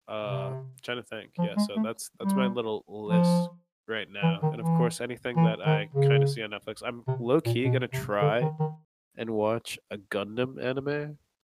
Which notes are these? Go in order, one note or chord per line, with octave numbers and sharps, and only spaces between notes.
C3
F3
G#3
A3
G3
F3
E3
D#3
E3
E3
D#3
C#3
C3
A#2
B2
C3
D3
D#3
D#3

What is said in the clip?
Uh trying to think. Yeah, so that's that's my little list right now. And of course anything that I kind of see on Netflix. I'm low key to try and watch a Gundam anime